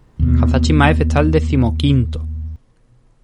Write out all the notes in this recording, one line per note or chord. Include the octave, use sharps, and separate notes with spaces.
D#2 B2